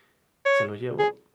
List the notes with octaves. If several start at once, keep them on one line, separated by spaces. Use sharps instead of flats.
C#5
G#4